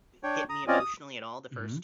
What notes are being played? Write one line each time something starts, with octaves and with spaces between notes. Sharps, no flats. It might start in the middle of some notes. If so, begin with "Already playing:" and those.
D4 C#5 G5
A#5 D#6
C4 C#4 F4 D5 D#5 G#5
D#6